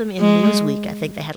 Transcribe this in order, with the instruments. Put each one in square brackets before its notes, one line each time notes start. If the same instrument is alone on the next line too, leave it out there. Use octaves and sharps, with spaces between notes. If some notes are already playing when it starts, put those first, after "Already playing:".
[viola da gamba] G#3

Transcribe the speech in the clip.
him in Newsweek. I think they had